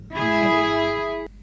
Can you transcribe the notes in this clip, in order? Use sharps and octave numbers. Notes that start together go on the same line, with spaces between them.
E4 G#4